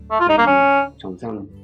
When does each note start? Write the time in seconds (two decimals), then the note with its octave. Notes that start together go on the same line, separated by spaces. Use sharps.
0.11 A3
0.20 F4
0.29 D#4
0.38 A#3
0.47 C#4